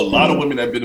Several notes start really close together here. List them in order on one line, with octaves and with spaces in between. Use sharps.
C#4 G3 F3 C4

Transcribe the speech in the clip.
lot of women that have been